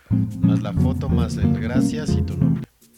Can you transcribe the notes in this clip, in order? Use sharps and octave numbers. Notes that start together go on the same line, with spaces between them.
A2 F3 G#3 C4
A#2 F3 G#3 C#4
F2 C#3 F#3 B3
E2 C#3 F3 A#3
F#2 D3 F#3 A#3
B2 G3 A#3 C#4
F2 C#3 F3 G#3
C3 E3 A3 C4